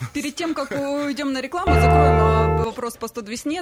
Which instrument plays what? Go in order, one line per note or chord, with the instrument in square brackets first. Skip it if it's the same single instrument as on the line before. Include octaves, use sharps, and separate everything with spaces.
[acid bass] D#2 [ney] F4 [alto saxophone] A4 [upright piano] F5